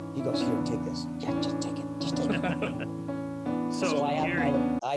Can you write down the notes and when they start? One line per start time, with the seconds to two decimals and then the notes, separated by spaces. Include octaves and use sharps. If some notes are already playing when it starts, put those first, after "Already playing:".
Already playing: G#2 E3 C#4
0.19 E4
0.27 D4
0.34 C#4
0.41 B3 D4
0.55 E2 C#3 E3
1.27 A2 E3 C#4
1.36 D4
1.44 C#4
2.00 E2 C#3 E3 C#4
2.12 B3 D4
2.24 C#4
2.73 A2 E3
3.08 C#4
3.45 A2 E3 B3 D4
3.81 C#4
4.18 E2 C#3 E3
4.37 B3
4.46 C#4
4.54 B3 D4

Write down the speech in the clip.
he goes, "Here, take this. Yeah, just take it. Just take it." So, so I have Gary, my I